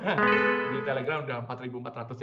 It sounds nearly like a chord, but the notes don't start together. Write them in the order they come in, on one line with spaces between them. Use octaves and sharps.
G#3 B3 B4 A4